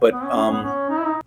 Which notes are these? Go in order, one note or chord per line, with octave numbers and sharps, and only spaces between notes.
B3
C#4
C#4
B3
C#4
D#4
E4
D#4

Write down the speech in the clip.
But um,